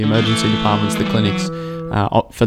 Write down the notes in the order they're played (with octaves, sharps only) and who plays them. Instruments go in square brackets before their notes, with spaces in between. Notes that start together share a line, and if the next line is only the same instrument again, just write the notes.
[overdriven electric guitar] D3
[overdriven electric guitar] D#3 [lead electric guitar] A#3
[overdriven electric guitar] E3 [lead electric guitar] A3
[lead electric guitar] G#3
G3
F#3